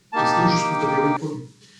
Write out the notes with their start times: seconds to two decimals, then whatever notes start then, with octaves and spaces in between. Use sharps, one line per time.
0.12 A#3 D#4 G4 A5
0.50 G5
0.88 G5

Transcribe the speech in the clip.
Tester juste une catégorie de produits.